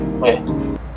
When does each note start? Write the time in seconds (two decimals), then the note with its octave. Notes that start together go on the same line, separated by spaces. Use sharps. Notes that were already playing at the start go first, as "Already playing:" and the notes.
Already playing: C2 C3 D#3 A#3
0.47 D#2 C#3 G#3 D#4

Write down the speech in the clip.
OK。